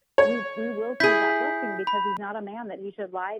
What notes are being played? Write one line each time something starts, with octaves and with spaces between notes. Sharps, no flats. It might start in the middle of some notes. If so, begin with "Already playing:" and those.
C#5
E4 G#4 G6 B6
B5